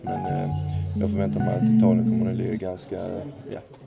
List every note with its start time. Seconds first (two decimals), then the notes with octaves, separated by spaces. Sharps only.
0.07 D3 F#5
0.16 G#5
0.24 F#5
0.30 D3
0.52 F#2
0.73 F#2
0.96 G#3
1.17 D3
1.40 B2 F#5
1.62 A3
1.83 B2
2.05 A3
2.28 B2